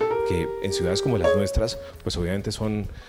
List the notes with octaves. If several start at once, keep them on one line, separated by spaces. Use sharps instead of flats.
A4
G4 A#4
G4
G#4 C#5